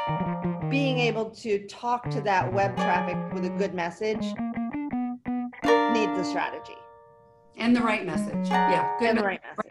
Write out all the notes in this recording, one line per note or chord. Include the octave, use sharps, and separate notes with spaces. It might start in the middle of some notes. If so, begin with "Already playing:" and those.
Already playing: D5 F5 A#5
D#3
F#3
F3
F3
D#3
D3
B2
A#2
B2
F#3 G#4 D5 G#5
F#3
F3
F#3
A#3
G#3
A#3
A#3
D4
B3
B3
D4 A#4 D5 F5
B3
G#3
F#3
G#4 D5 F#5 A#5